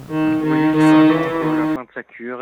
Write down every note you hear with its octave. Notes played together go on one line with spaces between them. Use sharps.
D#3
D#3
D#3
E3
D#3